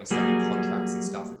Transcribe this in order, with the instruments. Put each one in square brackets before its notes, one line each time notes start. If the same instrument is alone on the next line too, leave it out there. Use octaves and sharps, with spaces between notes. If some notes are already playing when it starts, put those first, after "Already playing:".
[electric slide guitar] F#3 G3 A#3 F#4 G#4